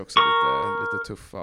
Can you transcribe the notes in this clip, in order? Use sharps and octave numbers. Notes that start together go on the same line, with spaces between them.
A#4 C#6